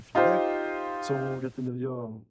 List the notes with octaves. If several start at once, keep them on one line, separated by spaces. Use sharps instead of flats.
D#4 F4 G4 C5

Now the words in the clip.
feedback. So that individual